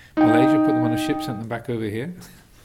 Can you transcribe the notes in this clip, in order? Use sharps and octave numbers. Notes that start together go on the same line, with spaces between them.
D#4 G5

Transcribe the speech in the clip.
Malaysia, put them on a ship, sent them back over here.